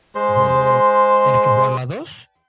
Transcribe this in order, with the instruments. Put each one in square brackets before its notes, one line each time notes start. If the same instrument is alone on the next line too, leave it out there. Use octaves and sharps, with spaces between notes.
[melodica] G#3 C5